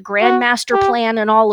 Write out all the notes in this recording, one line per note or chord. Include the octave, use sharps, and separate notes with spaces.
F#4
G4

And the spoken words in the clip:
grand master plan and all